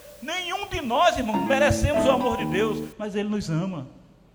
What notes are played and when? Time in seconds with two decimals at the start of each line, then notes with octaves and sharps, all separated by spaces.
1.34 C#2 F4 A#5
1.46 A2 G#4
1.94 E1 D#4 A4 E5
2.20 C5 G5 B5
2.39 D#2